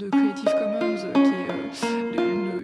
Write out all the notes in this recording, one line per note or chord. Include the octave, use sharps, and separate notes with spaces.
C#4
D#5
F4
C#4
F4
A#3
F4